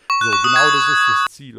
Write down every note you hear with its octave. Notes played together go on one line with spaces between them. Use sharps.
C#6
F#6
C#6
D#6
G#6